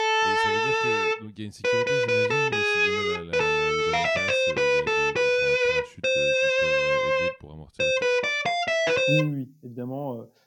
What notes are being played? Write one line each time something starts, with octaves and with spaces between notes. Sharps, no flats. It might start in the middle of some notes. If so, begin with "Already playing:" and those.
Already playing: A4
B4
B4
B4
A4
G#4
B4
A4
F5
E5
D5
C5
B4
A4
B4
C5
C5
B4
D5
F5
E5
B4
C5